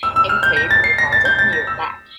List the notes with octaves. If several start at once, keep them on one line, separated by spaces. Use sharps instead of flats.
E6
E6
F6
G6
A#6
A6
C7
A#6
A6
G6
A6
A#6
E6